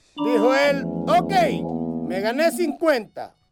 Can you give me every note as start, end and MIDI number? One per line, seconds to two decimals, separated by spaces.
0.18 0.55 62
0.18 0.64 82
0.18 0.64 83
0.18 0.64 86
0.65 2.23 40
0.65 1.64 53
0.65 1.64 57
0.65 1.64 61
1.70 2.71 58
1.70 2.71 59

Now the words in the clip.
Dijo él, ok, me gané 50.